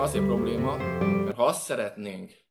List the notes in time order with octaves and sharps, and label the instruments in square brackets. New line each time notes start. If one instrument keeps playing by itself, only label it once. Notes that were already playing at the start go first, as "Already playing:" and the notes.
Already playing: [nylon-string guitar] D2
G3
D2
C3
F2 C5
G3 D5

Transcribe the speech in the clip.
Azért probléma, mert ha azt szeretnénk,